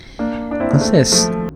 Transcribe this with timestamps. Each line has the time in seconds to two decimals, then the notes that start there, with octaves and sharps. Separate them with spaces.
0.19 A#3 D4
0.51 D4
0.60 C4 E4
0.71 A#3 D4
0.81 A3 C4
1.12 F3 A3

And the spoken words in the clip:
Entonces,